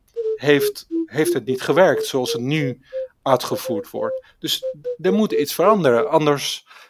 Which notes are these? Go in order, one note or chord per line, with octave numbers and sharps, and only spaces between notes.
A#4
A4
G#4
E4
F4
G4
G#4
A4
A#4
B4
C5
C#5
C5
C5
B4
C5
C5
B4
A#4
A4
G#4
A4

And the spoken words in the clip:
heeft, heeft het niet gewerkt zoals het nu uitgevoerd wordt. Dus er moet iets veranderen, anders